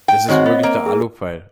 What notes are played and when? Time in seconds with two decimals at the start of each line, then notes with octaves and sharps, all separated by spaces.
0.08 G5
0.28 D#3 G#3 C4 F#4 C#5 D#5
0.46 B3
0.63 A#3
0.86 G#4